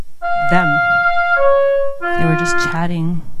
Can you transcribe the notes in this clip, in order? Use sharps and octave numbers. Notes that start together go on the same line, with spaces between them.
F5
C#5
F4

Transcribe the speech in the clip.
them. They were just chatting,